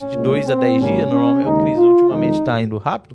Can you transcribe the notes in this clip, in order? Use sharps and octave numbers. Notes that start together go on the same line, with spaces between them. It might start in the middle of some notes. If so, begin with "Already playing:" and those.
Already playing: C#4
C2 A#2 G#3
C4
G#1 G#2 G3 A#3 C#4
C#4
D#2 C#3 G#3 D#4
F4
F2 D#3 G#3 D#4